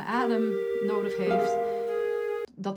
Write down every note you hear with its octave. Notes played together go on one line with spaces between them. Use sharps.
G4 A#4
G#3 F5
G#4